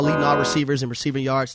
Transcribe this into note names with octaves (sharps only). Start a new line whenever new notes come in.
E2 B2 G#3 D#4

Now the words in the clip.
leading all receivers in receiving yards.